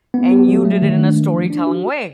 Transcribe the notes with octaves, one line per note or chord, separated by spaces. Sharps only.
B3
G4
F#3
A3
D#3
D4
A3
F3
D4
F#4